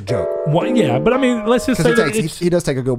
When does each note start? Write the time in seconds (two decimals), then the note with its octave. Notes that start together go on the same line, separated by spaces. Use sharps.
0.08 F#4 G#4 A4 B4 D5 E5
0.61 A3 D#4 F#4 A4 C5 G5
1.12 D#5 G#5 C6 D6
1.87 G#4 E6 F6 G#6 C#7